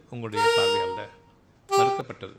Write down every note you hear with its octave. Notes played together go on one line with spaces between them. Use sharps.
A#4
G4